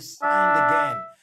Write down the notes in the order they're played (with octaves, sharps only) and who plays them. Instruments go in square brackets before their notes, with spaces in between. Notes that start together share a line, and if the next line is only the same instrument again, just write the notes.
[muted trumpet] D4 [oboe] E5